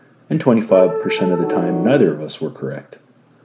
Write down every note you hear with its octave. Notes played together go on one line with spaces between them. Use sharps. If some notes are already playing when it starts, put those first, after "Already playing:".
A4
D3 D#3 F#3